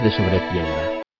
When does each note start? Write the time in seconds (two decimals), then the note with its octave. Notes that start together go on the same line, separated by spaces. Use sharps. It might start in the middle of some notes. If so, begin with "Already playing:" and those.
Already playing: B3 E4 A4
0.10 D5
0.63 C#5